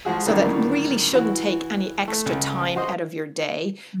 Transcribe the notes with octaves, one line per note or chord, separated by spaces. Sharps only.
F3 G#3 F#4 G#4
F#2 A2 D3 D#3 G3 A#3
E3 F#4
A3
C#2
F#4 C5 D#5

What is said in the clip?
so that really shouldn't take any extra time out of your day mm-hmm.